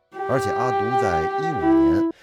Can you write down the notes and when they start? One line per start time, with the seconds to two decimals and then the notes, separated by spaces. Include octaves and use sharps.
0.17 G4
1.61 E4